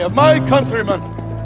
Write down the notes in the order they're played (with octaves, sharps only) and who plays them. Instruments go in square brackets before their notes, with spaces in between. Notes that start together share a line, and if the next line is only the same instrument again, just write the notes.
[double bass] C3